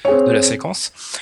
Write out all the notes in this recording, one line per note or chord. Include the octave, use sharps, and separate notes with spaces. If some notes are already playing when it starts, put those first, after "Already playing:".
C4 G#4 C#5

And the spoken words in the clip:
la séquence.